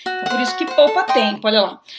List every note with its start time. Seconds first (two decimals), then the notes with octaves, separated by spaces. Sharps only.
0.06 F#4
0.26 C5 F#5
0.47 F#4
0.67 C5 F#5
0.87 A4
1.08 D#5 G5 C6